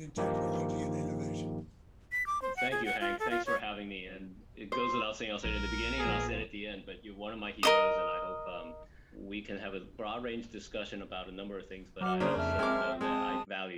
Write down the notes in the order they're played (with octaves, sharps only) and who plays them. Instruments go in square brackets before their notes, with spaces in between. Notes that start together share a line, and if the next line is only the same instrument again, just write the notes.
[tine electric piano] G2 D#3 F3 A#3 D#4 G4
[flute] B6
D6
C5
F#5
G#4
F#5
F4
A4
F4
C#5
[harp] C5
[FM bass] A#1 [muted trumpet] A#4
[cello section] A#2 F3 B3 [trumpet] G#4
[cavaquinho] A#4 D#5 D#6
[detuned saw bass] F#3 [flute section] F#5 D6 F6
[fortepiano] C#3 A#3 D4 [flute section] C5 A#5 D#6
[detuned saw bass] F2 [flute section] E5 A5 F6
[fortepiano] G#3 A#4 D6 [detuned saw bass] C4
[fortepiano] G#3 [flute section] A5 D#6